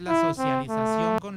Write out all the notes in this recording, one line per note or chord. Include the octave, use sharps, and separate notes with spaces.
E4
C4
A3